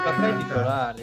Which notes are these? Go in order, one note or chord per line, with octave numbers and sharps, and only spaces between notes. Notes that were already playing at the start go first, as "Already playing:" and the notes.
Already playing: F#4
G3 C#4
A2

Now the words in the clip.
è titolare,